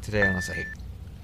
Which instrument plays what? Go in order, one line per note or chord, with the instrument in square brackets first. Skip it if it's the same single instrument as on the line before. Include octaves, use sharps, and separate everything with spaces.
[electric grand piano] A6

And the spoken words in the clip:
today and I was like,